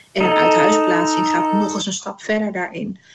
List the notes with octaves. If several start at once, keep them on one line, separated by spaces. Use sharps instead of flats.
D#4 A4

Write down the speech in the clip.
En een uithuisplaatsing gaat nog eens een stap verder daarin.